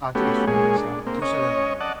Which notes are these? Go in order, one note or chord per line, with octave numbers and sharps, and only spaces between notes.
A3 B3 C#4 F#4 G4
A#2 G#3 G#4 C#5
D4
A#3 C4
C#4 C#5 D#5
D5 D#5 F#5 A5